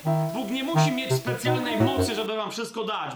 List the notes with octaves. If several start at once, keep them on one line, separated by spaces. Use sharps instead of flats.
D#3 E4
D#3 E4
C3
B2
B2 D#4
D#4
E4
A2 F#4
F#2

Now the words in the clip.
Bóg nie musi mieć specjalnej mocy, żeby wam wszystko dać.